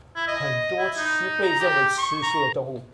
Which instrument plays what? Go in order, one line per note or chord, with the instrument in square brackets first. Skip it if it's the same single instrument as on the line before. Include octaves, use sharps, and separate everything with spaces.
[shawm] E4
D#5
E4
D#4
A#5
G4
C#6
A#5